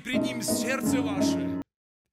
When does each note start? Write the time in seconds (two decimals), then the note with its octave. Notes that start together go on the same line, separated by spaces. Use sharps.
0.13 B2 G#3 D#4
0.48 A#2 G#3 B3 D#4
0.83 F#2 D3 G#3
1.17 F#2 F3 G#3 D#4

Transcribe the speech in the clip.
пред Ним сердце ваше.